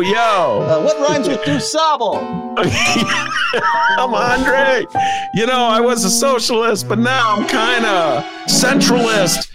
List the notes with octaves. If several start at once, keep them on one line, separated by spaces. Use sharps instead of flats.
B4 A#5 B5
A4 D#5
A#3 B3 F#4 A4 C5
C3 E4 G4 D5
A#5
E5
G3
F3
A4
B3
G5
A#3
B2
C6 C#6 F#6
E4 F#4 G4 F5 G#5 C#6
F#5
E3 F#3 G3 A3 C#4
E3 E5 G5 F6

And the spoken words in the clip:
yo. Uh, what rhymes with DuSable? I'm Andre. You know, I was a socialist, but now I'm kind of centralist.